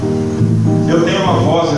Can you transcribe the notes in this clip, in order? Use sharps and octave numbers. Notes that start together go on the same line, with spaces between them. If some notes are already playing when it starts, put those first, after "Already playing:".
D#3 G3 A#3 D#4 G4
D#3 G3 A#3 D#4 G4
G3 C4 F4 A#4